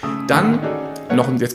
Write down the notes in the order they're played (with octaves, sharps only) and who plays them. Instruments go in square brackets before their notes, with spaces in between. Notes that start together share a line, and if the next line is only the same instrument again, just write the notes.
[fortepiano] C#3 A3 D#6 E6
A1 D3 D#3 A4 F#5
C#4 D#4 F#4 G#4 A4 D5
A3 B3 A#4 C#5 F#5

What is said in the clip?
dann noch, jetzt